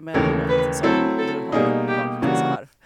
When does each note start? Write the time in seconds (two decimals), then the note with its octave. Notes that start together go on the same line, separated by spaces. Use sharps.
0.13 D#2 C#3 E3 A3 A#4
0.49 B4
0.83 F#3 A3 C4 E4 A4
1.18 A4
1.52 B2 G3 A#3 D#4 G#4
1.88 G4
2.22 C#3 E3 G3 A#3 D4 F#4